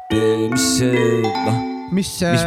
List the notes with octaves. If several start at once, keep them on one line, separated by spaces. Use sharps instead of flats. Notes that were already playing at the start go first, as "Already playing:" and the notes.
Already playing: F#5
E4 A4
C4
F#4 A4
G5
C4 A5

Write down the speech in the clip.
et eh, mis noh, mis, mis